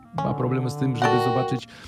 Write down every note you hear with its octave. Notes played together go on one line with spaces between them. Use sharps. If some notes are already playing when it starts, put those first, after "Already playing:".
D3 C#4
F#4 A4 A#4 D5 F#5 G5